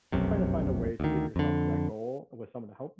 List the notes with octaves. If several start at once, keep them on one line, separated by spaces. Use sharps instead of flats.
F1 B1 F#2 C3
D2 D#3
F2 D3